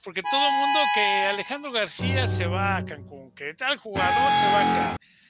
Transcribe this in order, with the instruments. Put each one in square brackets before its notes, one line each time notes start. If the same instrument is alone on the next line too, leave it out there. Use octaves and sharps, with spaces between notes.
[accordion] G#5 B5
[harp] B1 G2 F#3 D#5 G6
[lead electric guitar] F2 G#5